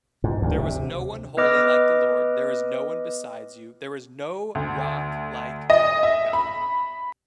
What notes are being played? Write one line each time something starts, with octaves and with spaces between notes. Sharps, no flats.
G#2
D2
C3
B3 B4 D#5 D6 F6
D2
D#5
E5
B5